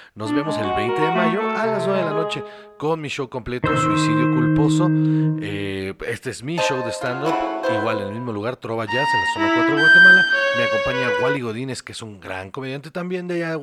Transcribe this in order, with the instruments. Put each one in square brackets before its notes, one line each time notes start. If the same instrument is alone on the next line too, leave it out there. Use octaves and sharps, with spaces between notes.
[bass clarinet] D4
G#3
F#4
A#4
F#4
A3
A4
C3
G#3
G#4
[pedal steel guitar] D#3 C5 E6
[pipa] C5 D#5 A5
F#3 F4
C#3 A3 E4 F#4
B3 E4 C5
[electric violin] A#5
E4
G6
C#5
B4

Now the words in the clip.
Nos vemos el 20 de mayo a las 9 de la noche con mi show completo, Suicidio Culposo. Eh, este es mi show de stand-up, igual en el mismo lugar, Trova Jazz, en la zona 4 de Guatemala. Me acompaña Wally Godínez, que es un gran comediante también de,